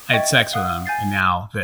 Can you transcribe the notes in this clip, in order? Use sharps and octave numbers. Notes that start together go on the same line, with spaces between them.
D#5 E5 G5 C#6 G#6 A6
F5 F#5 D#6 F#6
G#5 G6 A6 C7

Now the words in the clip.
I had sex with him. And now this.